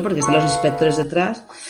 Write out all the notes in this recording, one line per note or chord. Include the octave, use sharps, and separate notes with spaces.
A4 B4 F5 C#6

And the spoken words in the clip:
Porque están los inspectores detrás.